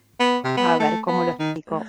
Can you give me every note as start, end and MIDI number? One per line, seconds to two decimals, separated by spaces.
0.20 0.38 59
0.44 0.55 48
0.57 0.76 59
0.79 0.99 57
1.08 1.34 59
1.39 1.51 51